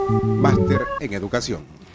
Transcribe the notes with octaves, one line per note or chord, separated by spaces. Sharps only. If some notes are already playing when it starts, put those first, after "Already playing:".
Already playing: G4
A2
A2
F#3
G2 A4
G2
C#5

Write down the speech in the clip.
máster en educación.